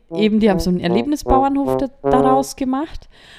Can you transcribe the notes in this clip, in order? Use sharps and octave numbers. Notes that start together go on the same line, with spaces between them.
E3
E3
A#2
B2
C3
C#3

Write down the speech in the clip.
Eben, die haben so einen Erlebnisbauernhof da, daraus gemacht.